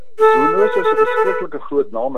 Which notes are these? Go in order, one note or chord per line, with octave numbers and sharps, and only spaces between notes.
A4
B4
B4
A4
A4
B4
A4
B4